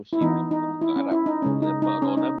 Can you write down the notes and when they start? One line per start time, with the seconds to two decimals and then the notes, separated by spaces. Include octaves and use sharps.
0.13 E4
0.21 E3 B3 D#4
0.51 D#4
0.81 E4
0.96 C#4
1.12 E4
1.26 D#4
1.42 C#3 G#3 C#4
1.62 D#4
1.82 D#4
2.02 C#4
2.17 D#4